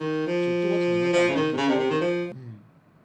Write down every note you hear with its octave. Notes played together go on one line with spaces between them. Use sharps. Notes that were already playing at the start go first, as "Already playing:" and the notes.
Already playing: D#3
F3
F3
C#3
D#3
C3
C#3
C3
C3
D#3
F3